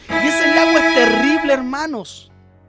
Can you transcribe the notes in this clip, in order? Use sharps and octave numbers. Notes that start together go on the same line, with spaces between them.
E4 G#5